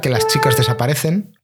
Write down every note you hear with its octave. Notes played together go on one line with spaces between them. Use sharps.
A4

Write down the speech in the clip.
que las chicas desaparecen,